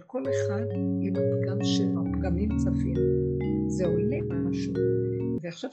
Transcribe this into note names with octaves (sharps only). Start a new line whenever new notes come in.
G#2 G#4 C#5
F#3 C#4
A#2 G#4 C#5
F#3 C#4
D#2
C#3 A#3 C#4
C#3 F#4 A#4
G#3 D#4
A#2 G#4
F#3 C#4
A#2 F#4 A#4
A#3 C#4